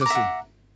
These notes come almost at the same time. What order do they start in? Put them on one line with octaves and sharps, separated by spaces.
D6 A#5 E5 F#5